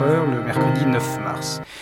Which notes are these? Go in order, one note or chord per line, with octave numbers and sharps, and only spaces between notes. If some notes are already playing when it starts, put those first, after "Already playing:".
Already playing: C3 D#3
C3 D#3